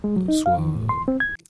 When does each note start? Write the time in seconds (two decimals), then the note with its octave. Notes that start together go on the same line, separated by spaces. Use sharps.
0.04 G#3
0.16 F#3
0.28 D#4
0.46 F5
0.58 D#3
0.75 A2
0.89 C6
1.08 C4
1.20 G#6